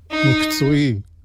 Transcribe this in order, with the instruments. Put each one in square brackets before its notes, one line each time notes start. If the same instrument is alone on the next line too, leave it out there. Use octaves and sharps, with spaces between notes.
[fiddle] D#4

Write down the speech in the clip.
מקצועי,